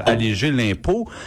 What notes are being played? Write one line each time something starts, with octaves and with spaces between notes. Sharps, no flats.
A#2 D3 E4 F#4 A4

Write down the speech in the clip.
alléger l'impôt,